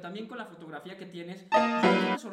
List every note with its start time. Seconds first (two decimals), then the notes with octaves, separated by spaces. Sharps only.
1.52 A#3 D#5 A5
1.83 F#3 G3 A#3 F4 B4